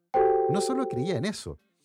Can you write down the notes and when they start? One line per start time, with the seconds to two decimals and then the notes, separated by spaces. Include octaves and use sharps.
0.14 F#4 G4 A4 C5 G5